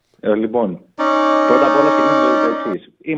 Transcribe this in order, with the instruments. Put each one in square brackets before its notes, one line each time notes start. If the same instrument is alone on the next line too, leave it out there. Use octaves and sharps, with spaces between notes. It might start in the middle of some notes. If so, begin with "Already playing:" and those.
[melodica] C#4 D#4 D5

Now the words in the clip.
Ε, λοιπόν, πρώτα απ' όλα ξεκινήσουμε με το εξής.